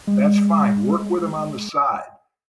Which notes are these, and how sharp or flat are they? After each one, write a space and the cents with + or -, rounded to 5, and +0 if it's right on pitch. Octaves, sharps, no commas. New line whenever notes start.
G#3 -35
G#3 +15